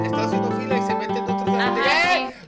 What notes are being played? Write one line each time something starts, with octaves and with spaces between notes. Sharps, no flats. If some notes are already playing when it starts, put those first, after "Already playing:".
Already playing: A2 F3 A3
D4
G3
A4
G3
A4
G3
G3
G3
F4
G4
C4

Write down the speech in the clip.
Estás haciendo fila y se meten dos, tres de la Ajá, gente, ¡Eh!